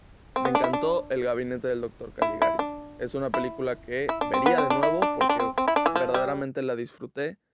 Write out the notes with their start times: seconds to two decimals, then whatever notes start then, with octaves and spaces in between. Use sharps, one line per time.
0.36 C4
0.45 B3
0.55 D4
0.64 E4
0.73 D4
2.22 E4
2.42 E4
2.59 D4
3.34 E4
4.09 E4
4.21 D4
4.34 C4
4.46 B3
4.58 C4
4.70 D4
4.83 E4
5.02 D4
5.21 C4
5.29 D4
5.40 C4
5.58 C4
5.68 E4
5.76 D4
5.86 E3
5.96 F3
6.14 G3